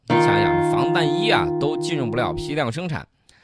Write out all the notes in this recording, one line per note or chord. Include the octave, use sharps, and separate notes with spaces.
D#3 F4